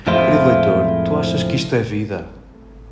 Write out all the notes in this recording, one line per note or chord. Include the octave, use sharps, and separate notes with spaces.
F2 A2 F3 G#3 E4 F4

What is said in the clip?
Querido leitor, tu achas que isto é vida?